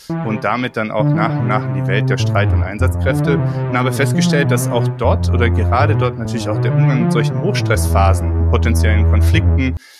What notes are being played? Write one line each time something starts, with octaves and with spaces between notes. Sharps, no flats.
E3
C3
D3
E3
D3
B2
C3
A2
G#2
F2
F2
F2
D3
E3
C3
C3
B2
A2
B2
F3
E3
B2
C3
B2
F2
F2
G#2
B2
A2
G#2
B2
D3
F3
D3
C3
B2
A2
E2
E2
F2
E2
G#2
F2
E2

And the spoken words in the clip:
und damit dann auch nach und nach in die Welt der Streit- und Einsatzkräfte und habe festgestellt, dass auch dort oder gerade dort natürlich auch der Umgang mit solchen Hochstressphasen und potenziellen Konflikten